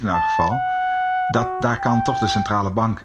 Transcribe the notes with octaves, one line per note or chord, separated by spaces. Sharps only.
A5
F#5
F#4
G5